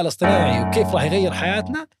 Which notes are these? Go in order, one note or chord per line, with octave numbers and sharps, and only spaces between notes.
F#2 A3 D#4 A#4 D5 F#5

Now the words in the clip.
الاصطناعي وكيف راح يغير حياتنا